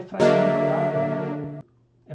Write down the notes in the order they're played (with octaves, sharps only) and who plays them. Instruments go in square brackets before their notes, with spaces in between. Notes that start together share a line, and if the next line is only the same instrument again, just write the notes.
[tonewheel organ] D3 [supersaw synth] F#3 A#3 D4 [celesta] G#4 D#5 [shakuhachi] E5